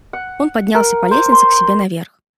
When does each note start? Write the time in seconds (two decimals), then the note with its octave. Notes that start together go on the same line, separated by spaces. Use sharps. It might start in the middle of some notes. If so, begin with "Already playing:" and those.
0.13 F#5
0.75 A#4
1.11 C5
1.32 C6